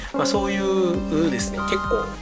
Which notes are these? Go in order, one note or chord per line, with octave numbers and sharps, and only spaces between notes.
G3 C#4 C5
C6 D#6 F6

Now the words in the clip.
まあ、そういうですね結構